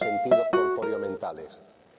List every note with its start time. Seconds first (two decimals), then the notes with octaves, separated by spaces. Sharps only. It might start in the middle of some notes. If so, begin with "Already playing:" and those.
0.01 F5
0.31 E5
0.53 F#4
0.82 A#4